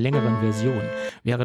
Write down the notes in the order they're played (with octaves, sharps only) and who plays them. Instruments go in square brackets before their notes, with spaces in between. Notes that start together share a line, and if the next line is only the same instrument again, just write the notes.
[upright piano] A3 [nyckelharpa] C#5
[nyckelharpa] C5